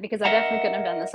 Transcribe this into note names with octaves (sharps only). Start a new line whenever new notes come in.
A#4 D#5 E5 F#5 A#5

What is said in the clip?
because I definitely couldn't have done this